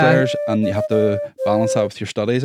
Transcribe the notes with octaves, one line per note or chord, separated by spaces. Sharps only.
D5
D5
D#5
D5
C5